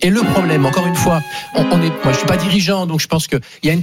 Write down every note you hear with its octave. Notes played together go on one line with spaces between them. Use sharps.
E3 C4 C#4 F#4 A4 F5
F#3 C#5 A5
G#5
G#3 C4 B4
G#3 D4 G4 C#5 D#5